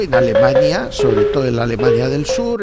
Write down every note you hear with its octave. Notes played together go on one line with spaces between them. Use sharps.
C5
C#5
C5
G#4
G4
G#4
G#4
A#4
C5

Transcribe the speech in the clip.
en Alemania, sobre todo en la Alemania del Sur,